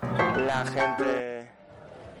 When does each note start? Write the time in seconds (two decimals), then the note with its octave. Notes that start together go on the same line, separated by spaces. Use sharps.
0.02 F1 B1
0.19 A1 F3 F#3 C5 C#6 B6
0.35 F#6 E7
0.54 C3
0.78 E5 G5 A5 C#6 G6 C#7
0.98 C#4 G#4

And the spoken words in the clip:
la gente,